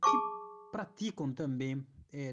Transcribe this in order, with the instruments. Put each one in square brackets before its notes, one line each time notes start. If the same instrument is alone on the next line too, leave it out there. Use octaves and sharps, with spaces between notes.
[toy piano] G#4 A5 C#6 D6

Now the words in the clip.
que praticam também é,